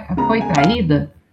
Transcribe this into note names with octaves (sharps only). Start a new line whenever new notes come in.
C#3 G#3 B3 A#5
G#5
F5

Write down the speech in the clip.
foi, traída,